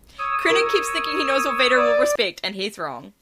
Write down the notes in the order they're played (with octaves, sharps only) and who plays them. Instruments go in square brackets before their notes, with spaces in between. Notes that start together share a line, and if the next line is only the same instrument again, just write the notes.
[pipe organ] C#5 D#6 E6
[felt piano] A#4
[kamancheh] D5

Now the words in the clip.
Krennic keeps thinking he knows what Vader will respect, and he's wrong.